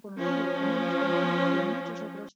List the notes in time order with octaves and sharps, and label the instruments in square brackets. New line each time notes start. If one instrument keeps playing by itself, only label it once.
[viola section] F3 C#4